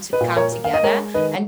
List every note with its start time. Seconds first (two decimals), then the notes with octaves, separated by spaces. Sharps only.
0.13 B4 D#5
0.21 A#2
0.36 A#4 C#5
0.52 A#3
0.64 F5
0.74 D#5
0.83 G#3 A#4 C#5
1.14 D#3 B4 D#5